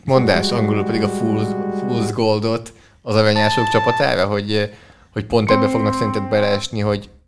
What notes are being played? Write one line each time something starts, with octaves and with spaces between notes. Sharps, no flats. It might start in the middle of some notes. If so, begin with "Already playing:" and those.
G3 G#3 F#4
A5
C4 C6 C#7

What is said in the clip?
Mondás, angolul pedig a Fools, Fools Goldot az aranyások csapatára, hogy, hogy pont ebbe fognak szerinted beleesni, hogy